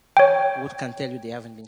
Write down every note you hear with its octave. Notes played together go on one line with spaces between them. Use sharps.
C#5 G5